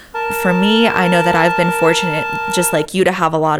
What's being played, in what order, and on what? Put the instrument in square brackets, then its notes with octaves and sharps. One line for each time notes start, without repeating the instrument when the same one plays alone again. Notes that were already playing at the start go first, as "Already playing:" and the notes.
[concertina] A#4 A5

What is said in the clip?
for me, I know that I've been fortunate, just like you, to have a lot